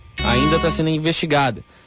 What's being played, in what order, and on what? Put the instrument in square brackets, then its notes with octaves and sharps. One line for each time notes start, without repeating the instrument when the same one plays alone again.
[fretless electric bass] C#2 [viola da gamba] G#3 [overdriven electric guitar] F#4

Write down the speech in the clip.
ainda está sendo investigada.